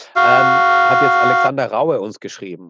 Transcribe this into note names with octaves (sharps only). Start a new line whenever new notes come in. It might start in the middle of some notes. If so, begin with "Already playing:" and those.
F#4 F5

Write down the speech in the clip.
ähm, hat jetzt Alexander Raue uns geschrieben.